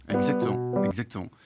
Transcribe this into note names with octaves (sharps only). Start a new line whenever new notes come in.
G3 B3
B2
G3 B3